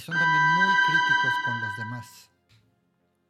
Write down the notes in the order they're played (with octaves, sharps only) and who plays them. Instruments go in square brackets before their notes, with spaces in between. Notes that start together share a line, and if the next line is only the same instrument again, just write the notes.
[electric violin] B5 G6